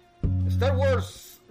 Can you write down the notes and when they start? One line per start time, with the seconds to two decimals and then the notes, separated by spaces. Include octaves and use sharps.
0.24 F#2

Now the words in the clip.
Star Wars,